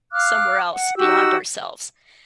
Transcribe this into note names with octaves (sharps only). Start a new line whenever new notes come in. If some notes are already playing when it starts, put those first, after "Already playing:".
F5 D6 F6 F#6
F#5
D#4 F#4 G4 E6